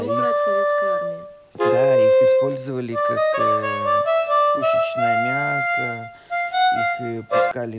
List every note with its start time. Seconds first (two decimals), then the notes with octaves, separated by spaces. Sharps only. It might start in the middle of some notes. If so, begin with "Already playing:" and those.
0.09 D5
1.60 F4 G#4 C5
2.94 D5
3.17 D#5
3.34 C#5
3.39 D5
3.62 C#5
3.84 D5
4.07 E5
4.29 D5
4.63 E5
4.97 F5
6.31 F5
6.53 F#5
6.76 F5
7.32 C5 D5 F5